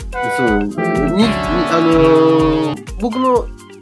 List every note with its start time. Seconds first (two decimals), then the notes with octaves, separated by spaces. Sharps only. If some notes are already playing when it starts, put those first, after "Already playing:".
0.15 B4 F#5
0.77 E3 F3 A3 G4 E5
1.23 G#1 D2 D3 F#3 C#4
1.55 A#3
1.98 C#3 G#4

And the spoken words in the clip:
そう、に、にあのー僕の